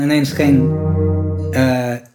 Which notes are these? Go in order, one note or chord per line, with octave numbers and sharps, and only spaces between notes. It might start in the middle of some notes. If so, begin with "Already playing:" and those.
F#2 D#3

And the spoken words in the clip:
ineens geen uh,